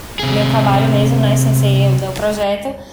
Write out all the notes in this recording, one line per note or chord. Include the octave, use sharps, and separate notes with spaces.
C3 G#4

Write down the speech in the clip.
meu trabalho mesmo, né, sem ser o projeto,